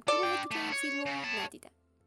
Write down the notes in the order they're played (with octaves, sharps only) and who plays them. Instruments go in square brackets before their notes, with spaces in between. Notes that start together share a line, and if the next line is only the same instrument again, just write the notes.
[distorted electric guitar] A4 [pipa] D5
[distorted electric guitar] D4 G5
A3 B3
C#5
C#3
C#5 A5